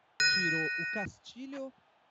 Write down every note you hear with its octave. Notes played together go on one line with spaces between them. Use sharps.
F#6 A#6 D#7